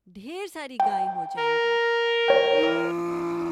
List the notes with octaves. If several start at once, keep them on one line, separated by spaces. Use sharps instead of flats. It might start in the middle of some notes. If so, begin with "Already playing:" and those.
G5
A#4
C#5 G5